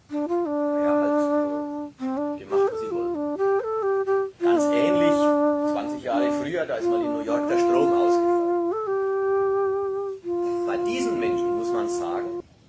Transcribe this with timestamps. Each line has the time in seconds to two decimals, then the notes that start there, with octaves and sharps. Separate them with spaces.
0.10 D4
0.28 F4
0.46 D4
1.99 C4
2.17 D4
2.51 G4
2.68 C5
2.72 A4
2.91 F4
3.15 D4
3.37 G4
3.60 C5
3.63 A4
3.82 G4
4.05 G4
4.41 F4
4.57 D4
6.11 D4
6.80 F4
7.03 D4
7.26 D4
7.49 F4
8.72 A4
8.87 G4
10.24 F4